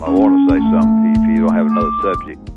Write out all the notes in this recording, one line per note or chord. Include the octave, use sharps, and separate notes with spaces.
C#4
A3
D6